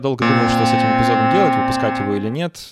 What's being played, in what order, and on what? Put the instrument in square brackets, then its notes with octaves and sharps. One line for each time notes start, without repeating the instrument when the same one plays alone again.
[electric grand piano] A#2 [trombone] C4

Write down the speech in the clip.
долго думал, что с этим эпизодом делать, выпускать его или нет,